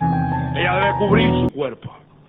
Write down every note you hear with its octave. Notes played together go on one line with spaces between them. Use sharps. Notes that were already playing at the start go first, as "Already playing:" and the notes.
Already playing: E2 C3 D#3 G#5
G5
A5
A#5
E2 B2 F#3 B3 D4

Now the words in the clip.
Ella debe cubrir su cuerpo.